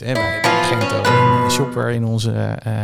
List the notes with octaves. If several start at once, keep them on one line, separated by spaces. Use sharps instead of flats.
E4
E3 F3 B3 F4
C#4
B2 F3 B4